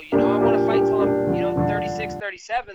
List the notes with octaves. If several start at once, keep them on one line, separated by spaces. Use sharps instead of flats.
A#2 A#3 D4 G4
A#2 A#3 D4 G4
A#2 A#3 D4 G4
A#2 A#3 D4 G4
D3 F3 D4
D3 F3 D4